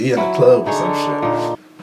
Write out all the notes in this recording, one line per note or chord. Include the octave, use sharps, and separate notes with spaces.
F#3 E4
D3 D#4 G#4 C#5
A#2 D#4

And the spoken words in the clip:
He in a club or some shit.